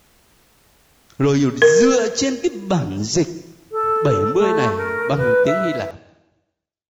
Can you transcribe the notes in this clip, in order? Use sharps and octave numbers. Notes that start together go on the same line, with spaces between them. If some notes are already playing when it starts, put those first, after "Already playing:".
A#4
A4
A3
A#4
B4
E5